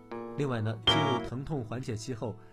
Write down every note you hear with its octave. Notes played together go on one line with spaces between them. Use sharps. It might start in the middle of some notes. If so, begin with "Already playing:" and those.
A#2
A2 F#3 A#3 C#4 E4 A#5 D6 G7